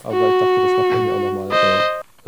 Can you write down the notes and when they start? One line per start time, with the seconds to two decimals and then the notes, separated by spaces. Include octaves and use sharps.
0.13 F#4
1.51 C5 D#5